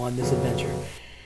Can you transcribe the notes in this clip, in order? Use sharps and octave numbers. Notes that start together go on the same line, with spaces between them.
F2 C#3 F#3 B3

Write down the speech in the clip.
on this adventure.